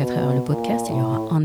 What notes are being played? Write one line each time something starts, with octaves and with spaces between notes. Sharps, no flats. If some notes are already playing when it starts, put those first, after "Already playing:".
Already playing: B2
A#2
A2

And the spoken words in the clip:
à travers le podcast. Il y aura un